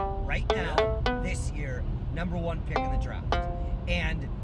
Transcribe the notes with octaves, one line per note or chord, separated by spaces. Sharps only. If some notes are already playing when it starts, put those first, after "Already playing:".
Already playing: G3
A3
A3
B3
C4
F3